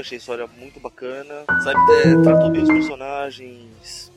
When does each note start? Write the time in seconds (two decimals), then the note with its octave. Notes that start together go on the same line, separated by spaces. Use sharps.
1.49 F#6
1.74 B5
1.88 A#4
2.04 E3
2.26 D#5
2.44 E4
2.56 D#4
2.69 C7